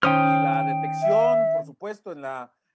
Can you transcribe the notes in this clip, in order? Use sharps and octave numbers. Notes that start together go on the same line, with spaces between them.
D#3 C#4 C5 G5 D#6 F6
E5